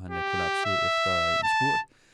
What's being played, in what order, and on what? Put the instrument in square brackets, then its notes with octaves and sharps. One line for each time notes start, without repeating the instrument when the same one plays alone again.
[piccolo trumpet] G4
E5
A5